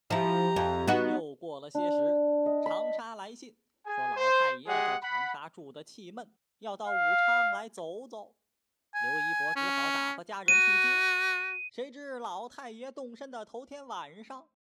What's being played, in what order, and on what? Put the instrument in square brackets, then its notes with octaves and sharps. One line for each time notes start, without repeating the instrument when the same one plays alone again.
[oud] F3 E4 [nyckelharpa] G4 A#5
[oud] F2
B3 D#4 F#4
[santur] D4
D#5
B5
[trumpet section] G#4 G#5
C5
G#3 G4 G#4 F#5
F#5 B5
[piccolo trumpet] F5
[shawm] G#5
C#4
[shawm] F#4 [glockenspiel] D#7